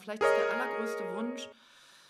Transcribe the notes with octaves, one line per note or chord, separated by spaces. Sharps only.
G#4 A#4 C#5 D#5